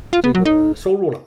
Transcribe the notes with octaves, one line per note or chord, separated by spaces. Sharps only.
F4
B3
F#3
D#4